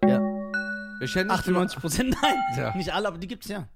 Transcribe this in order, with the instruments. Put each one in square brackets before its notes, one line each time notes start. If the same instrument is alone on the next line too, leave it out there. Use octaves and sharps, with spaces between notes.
[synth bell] G#3
F#6
G5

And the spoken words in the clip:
Ja. Wir kennen 98 Prozent, nein. Ja. Nicht alle, aber die gibt es ja.